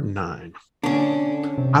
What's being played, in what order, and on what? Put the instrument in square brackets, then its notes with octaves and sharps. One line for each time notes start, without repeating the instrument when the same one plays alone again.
[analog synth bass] D3 [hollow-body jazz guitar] C#4 D4
[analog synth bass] C3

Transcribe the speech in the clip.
9. I